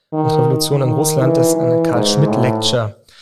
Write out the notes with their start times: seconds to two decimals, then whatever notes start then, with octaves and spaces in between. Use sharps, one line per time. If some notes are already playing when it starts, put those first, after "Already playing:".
0.13 D#3
0.85 D#3
1.21 E3
1.56 E3
1.93 G#2
2.29 A2